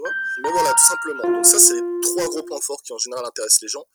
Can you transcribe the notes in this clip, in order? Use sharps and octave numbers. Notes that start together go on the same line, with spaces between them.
G6
A#5
F6
F4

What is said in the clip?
vois. Mais voilà, tout simplement. Donc ça, c'est les trois gros points forts qui en général intéressent les gens.